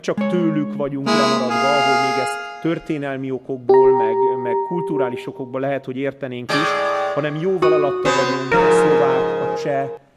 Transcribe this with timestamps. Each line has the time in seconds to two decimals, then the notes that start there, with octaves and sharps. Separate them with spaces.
0.17 G#3 C#5
1.06 G#3 A#3 E4
1.51 G#4 F5
3.69 G4 A#5
6.49 A2 G#3 D5
7.62 F#4 D#6
8.05 B3 C#4 C5
8.52 G#2 C#3 F3 A#4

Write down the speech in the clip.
csak tőlük vagyunk lemaradva, ahol még ezt történelmi okokból, meg, meg kulturális okokból lehet, hogy értenénk is, hanem jóval alatta vagyunk a szlovák, a cseh,